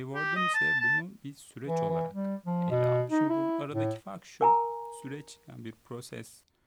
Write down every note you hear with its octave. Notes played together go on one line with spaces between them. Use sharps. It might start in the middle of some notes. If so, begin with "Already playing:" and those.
G4
D#5
A5
A5
E3
E3
G3
F3
B2
D#4
E4
A2
A#4 G#5 A#5